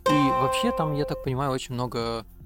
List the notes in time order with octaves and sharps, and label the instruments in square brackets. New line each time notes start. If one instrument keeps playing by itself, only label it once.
[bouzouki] C4 C5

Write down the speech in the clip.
И вообще там, я так понимаю, очень много